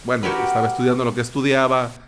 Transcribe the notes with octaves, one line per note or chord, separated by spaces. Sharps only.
F#4 G4 A#4 B4